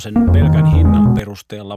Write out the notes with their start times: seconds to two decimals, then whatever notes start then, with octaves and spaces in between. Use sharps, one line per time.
0.16 A#3
0.27 F2
0.42 D#3
0.55 D#3
0.72 E2
0.85 G#3
1.05 B2